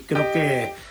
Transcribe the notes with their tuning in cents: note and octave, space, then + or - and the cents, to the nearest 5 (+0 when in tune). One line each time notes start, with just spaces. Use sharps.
G4 +0 D#5 -15 G5 +0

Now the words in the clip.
creo que